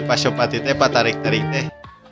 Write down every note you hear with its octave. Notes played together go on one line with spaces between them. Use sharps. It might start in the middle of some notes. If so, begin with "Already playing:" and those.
Already playing: D3 A3 A4
A3
D3
A4
A3 G4
D#3 G4
A#4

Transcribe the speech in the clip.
Pasopati teh patarik-tarik teh